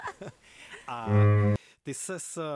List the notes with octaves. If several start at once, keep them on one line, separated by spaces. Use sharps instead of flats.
G#2